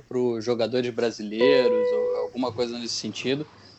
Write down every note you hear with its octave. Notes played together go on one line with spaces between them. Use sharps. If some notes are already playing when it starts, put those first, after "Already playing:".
B4